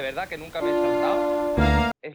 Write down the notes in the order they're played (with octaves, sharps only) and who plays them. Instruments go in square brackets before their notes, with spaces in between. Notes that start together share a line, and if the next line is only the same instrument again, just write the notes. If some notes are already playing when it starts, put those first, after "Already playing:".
[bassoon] D4 [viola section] F4
[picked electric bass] D2 [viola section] A#3 F5 A#5 [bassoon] B3